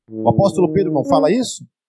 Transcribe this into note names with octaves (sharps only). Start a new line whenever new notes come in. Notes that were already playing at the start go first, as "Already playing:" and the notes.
A2
D#3
C#4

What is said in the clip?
O apóstolo Pedro não fala isso?